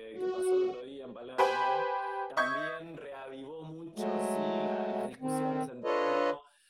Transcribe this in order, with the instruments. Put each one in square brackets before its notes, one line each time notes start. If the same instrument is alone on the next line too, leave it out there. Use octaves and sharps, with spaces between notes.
[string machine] F#4
[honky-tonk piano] G4 B4 C5 G5 G#5 B5
D#5 E5 C#6 G6 G#6
[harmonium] F#3 G#3 A3
D#3 C4
D4 F4 A4 B4 C#5 D#5